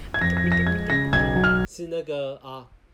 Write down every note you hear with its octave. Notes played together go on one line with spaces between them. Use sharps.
G#6
F2 A#6
A#6
F3
A#6
G#3 G#6
C#3 A#6
B1 G#6
F#3
F6